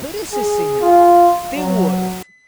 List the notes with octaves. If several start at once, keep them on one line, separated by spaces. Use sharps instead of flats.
G#4
F4
F#3